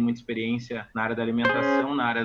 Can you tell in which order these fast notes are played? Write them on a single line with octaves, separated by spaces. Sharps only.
C5 G#4 C#4